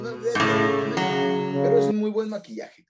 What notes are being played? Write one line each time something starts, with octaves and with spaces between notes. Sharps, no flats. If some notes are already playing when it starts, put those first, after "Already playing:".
Already playing: B2
G#2
A2 C#3
C#3 F#3
C#3